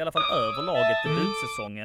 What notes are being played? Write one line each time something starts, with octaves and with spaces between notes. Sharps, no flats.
C#5 D6 D#6
E6
E5 A5
A4 D6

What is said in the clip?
alla fall över laget mm. debutsäsongen